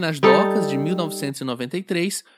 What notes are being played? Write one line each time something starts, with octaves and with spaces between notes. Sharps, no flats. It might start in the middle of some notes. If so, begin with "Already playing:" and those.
G3 D#4 A4